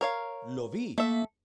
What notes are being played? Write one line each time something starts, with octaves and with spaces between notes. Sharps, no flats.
A#4 C#5 F5
A3 A#3 E5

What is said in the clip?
Lo vi